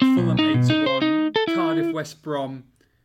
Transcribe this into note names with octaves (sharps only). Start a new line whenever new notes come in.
C4
B1
D#4
B2
D#4
C5
D#4
A4
E4